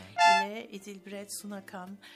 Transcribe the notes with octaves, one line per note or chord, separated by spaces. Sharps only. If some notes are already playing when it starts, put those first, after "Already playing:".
F5 A5